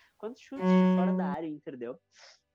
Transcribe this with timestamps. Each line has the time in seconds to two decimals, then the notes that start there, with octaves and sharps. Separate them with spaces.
0.59 F#3